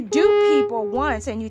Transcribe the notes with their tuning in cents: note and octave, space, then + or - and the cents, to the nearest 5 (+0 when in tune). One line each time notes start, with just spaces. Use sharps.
G#4 -10
G#4 -35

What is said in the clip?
do people once and you